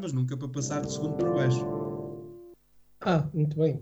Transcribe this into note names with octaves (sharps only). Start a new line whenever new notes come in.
C2 A2 D3
F4 D5